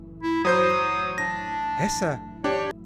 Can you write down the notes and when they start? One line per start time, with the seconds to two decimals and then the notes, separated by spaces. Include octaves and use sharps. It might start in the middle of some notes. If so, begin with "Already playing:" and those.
0.23 E4
0.45 F#3 C5 D#6 G6
1.18 D4 A#6
2.44 D4 G4 C#5